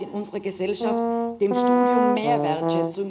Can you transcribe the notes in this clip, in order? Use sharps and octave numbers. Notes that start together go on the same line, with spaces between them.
A#3
B3
D3
E3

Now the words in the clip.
in unserer Gesellschaft dem Studium mehr Wertschätzung